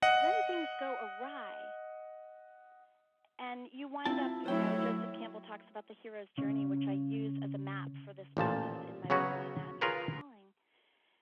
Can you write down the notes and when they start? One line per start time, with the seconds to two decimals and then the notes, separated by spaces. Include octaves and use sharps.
0.02 D#5 F#5
4.06 C4 E4 F4 A5
4.46 F#3 A3 E4 C5 C#5 G5
6.38 C#3 C#4
8.37 A1 A#2 F3 A5
9.10 C#3 F#3 B3 C#4 F#4
9.81 F4 G#4 A#4 B4 C#5